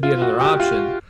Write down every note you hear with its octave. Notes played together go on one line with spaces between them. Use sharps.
F4
F#4
G4
F4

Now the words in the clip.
be another option.